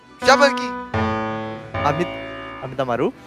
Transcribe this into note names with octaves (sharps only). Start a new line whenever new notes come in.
B3
A2
A1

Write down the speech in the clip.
Shaman King. Amid... Amidamaru?